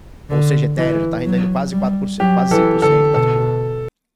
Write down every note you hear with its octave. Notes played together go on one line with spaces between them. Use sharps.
D3
E3
F#3
G3
F#3 G4
E3 A4
D3 A4
B2 A4